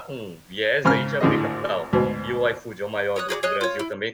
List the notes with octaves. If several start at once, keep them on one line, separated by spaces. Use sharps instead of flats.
G#2 C#3 A#5 F6
G#1 A2 D3 G#4 D#5
D2 G#2 B2
C#5 D#6 F#6
F#4 G#4 B4 D5
G#4 C#5 D#5 F#6
F4 C#5
E4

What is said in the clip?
com viés aí de abrir capital. E o iFood é o maior do, do Brasil também,